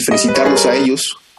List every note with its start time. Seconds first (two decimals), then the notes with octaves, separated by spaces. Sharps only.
0.11 G3 D#5
0.28 B4
0.35 C#5
0.45 G3 G#4
0.56 A#4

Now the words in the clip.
felicitarlos a ellos,